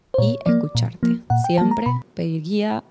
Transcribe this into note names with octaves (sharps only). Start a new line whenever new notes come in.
C5
A#2 C#5
F3 A#3 D5
A#2
F3 A#3
A#2 F#5
G5
F3 A#3 A5
A#5
B2 B5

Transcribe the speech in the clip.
y escucharte. Siempre pedir guía,